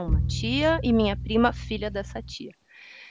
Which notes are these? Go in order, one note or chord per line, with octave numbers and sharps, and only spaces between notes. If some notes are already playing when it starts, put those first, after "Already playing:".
B1 E2